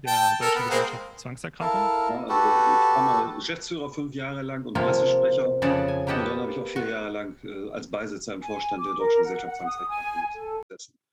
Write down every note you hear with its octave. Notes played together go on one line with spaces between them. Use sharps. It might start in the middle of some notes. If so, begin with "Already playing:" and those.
G5 A5
A4 A#4
B3
G#3 A#3 C4
E4 A4 A#4 F5
F#4 G4 A4 B4
C3 F3 A#3 F4
F2 C#3 G#4 D5 F#5 A5
G#5
A#3 B3 G4 D#5 F#5 A5
F#4
G#5
D6
A#4
F#5
F#5
D#6
G#5
A4